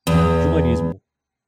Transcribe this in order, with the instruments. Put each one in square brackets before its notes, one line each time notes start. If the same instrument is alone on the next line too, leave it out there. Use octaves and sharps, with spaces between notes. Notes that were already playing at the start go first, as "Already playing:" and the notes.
[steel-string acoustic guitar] E2